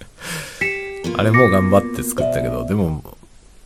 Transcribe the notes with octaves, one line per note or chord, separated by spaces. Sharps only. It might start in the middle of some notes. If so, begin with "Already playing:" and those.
G4 B6 C#7 E7
B2 A#3 F4
D6 A#6 C#7
B2 C5 D5 E5